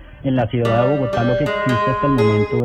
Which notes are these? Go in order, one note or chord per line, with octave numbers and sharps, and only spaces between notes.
G3
G3
G#3
G#3
G#4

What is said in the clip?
En la ciudad de Bogotá lo que existe hasta el momento